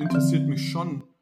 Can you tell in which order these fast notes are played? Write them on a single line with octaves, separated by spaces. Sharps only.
F3 E3 C4 D3